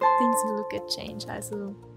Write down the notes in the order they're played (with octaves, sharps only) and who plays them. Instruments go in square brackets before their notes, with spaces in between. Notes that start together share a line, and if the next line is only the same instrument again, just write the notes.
[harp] C5 A5 C6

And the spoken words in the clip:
things you look at change. Also,